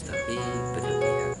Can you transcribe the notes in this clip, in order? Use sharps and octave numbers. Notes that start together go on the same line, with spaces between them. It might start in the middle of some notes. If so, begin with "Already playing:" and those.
C#5
B2
G#4
C#5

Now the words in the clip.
tapi berlebihan